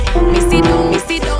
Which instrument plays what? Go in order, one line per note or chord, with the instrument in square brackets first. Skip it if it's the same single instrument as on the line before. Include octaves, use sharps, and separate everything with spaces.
[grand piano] A2 [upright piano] F4
[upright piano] E3
[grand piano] B2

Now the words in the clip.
Me sit down, me sit down.